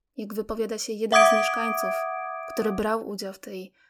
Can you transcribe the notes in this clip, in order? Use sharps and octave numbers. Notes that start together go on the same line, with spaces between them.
E5 F#5 D6 D#6 G#6 D7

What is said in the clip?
Jak wypowiada się jeden z mieszkańców, który brał udział w tej